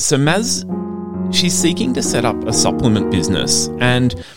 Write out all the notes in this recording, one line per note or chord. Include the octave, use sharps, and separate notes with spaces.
F#2
F3 G#3
F#2
F3 G#3
D#2 D#4 F#4
D#3 A#3 F4 G#4
D#2 F#4 A#4
D#3 A#3
F2 B3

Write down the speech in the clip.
So Maz, she's seeking to set up a supplement business, and